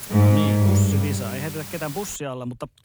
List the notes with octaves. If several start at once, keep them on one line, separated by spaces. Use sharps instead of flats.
G#2
G2